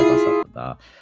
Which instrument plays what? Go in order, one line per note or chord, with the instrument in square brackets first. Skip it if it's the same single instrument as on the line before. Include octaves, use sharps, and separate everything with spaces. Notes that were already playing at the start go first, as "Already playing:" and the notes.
Already playing: [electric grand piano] E4 F4 [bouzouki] G#4